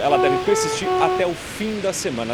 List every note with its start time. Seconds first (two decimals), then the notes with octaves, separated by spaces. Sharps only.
0.10 F#4
0.47 A4
0.84 F#4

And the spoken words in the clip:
Ela deve persistir até o fim da semana.